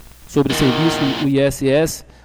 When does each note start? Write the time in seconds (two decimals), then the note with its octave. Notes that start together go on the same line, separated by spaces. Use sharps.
0.50 E2 A#2 D#3